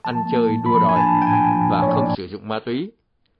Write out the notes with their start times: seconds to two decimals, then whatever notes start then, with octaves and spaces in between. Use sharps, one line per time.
0.05 F3 A5
0.25 A#3
0.45 A2
0.66 F3 B5
0.87 D4 G#5
0.96 A5
1.07 D4
1.22 G5
1.27 A2 G#5
1.47 F3
1.68 A2
1.82 C#5
1.88 A#3 D5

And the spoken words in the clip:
ăn chơi đua đòi và không sử dụng ma túy.